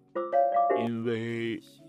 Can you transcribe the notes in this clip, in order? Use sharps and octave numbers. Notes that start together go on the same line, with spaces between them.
F4 C5 D6 E6
C#5 D5 F5
D5 F5 D6
D4 F#4 G4 A#4 C5 E5